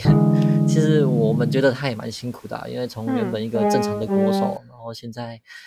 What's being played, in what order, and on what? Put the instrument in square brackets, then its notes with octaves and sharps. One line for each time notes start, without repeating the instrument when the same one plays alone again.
[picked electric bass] D3 E3 G#3
[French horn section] G#3
G3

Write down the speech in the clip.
其实我们觉得他也蛮辛苦的啊、因为从原嗯本一个正常的国手，然后现在